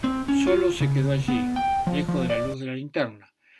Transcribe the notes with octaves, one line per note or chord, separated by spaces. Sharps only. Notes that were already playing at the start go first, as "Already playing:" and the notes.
C4
C#4
F4
C#3
B3
G5
F3
F3
D5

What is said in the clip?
Solo se quedó allí, lejos de la luz de la linterna.